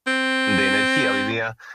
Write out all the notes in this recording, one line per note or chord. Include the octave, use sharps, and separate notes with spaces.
C4